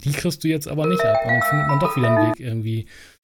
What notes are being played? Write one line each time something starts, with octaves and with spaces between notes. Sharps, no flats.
A#4
E5
G5
F5
E6
B5
A4
E5
D#4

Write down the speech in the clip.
Die kriegst du jetzt aber nicht ab. Und dann findet man doch wieder einen Weg, irgendwie